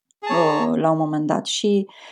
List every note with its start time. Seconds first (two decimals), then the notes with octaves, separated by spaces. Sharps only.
0.23 G#4
0.26 A5
0.30 C#5
0.33 A#5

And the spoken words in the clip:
la un moment dat și